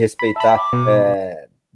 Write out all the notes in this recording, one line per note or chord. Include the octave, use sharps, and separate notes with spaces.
B5
E5 A5 B5
D6
B2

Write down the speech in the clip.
respeitar. É,